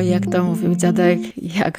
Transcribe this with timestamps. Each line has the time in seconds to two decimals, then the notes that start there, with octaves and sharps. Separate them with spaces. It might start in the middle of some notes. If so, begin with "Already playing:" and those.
Already playing: A2
0.09 G3
0.27 F4
0.47 A3
0.66 F3
0.85 A3
1.04 F4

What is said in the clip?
i jak to mówił dziadek, jak